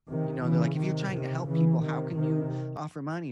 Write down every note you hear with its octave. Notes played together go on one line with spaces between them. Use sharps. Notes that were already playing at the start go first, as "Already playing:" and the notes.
C3 D#3
C#3 E3
C3 D#3
C3 D#3
C#3 E3
C3 D#3
C3 D#3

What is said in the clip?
You know, they're like, if you're trying to help people, how can you offer money?